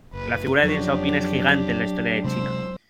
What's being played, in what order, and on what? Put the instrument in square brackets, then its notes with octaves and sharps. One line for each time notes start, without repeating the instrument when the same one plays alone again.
[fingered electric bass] F#1 [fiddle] B4
[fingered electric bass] F2 [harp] F#3 [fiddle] D4 G4
[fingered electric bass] C3 G#3 C4 [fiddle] C5 E6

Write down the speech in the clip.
la figura de Deng Xiaoping es gigante en la historia de China.